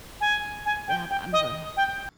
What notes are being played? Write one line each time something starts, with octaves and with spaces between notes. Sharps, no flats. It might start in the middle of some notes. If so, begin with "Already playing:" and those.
G#5
G#5
G5
G5
D#5
G5